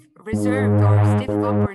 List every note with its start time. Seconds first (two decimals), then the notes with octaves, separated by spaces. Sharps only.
0.33 G#2
1.28 G#2